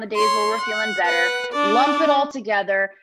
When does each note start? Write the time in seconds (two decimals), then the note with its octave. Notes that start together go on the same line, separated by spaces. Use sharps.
0.16 C#5 C6
0.60 F#5
1.05 B4 F#5
1.52 D4 D5